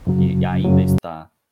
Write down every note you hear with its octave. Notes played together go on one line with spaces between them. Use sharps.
F#2 C#3 F#3
F#2 C#3 F#3